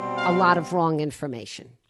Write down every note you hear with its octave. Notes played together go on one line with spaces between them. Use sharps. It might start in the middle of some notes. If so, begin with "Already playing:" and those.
Already playing: B2 G3 C4
F5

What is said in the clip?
a lot of wrong information